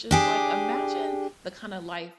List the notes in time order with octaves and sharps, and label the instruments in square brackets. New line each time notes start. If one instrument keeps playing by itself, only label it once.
[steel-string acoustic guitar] D4 G4 G#4